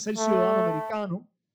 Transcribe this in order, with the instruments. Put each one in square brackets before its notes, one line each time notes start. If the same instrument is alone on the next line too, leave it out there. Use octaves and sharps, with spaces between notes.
[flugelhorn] A3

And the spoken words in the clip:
ser ciudadano americano,